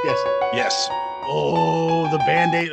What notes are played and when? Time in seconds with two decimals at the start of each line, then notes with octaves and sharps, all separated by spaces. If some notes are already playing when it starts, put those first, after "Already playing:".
Already playing: B4
0.08 C#5
0.26 C#5
0.41 F#5
0.58 G5
0.90 A#5
1.23 A#5
1.56 A5
1.88 G#5
2.05 G5
2.20 G5
2.37 G#5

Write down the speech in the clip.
this. yes Oh, the band aid.